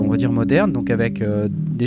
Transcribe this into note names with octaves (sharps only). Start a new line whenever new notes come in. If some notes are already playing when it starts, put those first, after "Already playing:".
Already playing: C#2 B2 G3 C#4
C#2 B2 G3
D2 D3 G3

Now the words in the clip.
on va dire moderne, donc avec euh, des